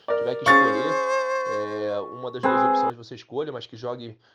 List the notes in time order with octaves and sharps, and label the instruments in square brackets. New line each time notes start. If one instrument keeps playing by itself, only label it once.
[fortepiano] A#4 D5
[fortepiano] C#4 G#4 F5 [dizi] C5 [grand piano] C#6 A6
[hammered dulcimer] C4 G#4 B4